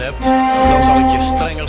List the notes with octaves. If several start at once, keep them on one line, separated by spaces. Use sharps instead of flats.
C4 G5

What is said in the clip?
hebt... dan zal ik je strenger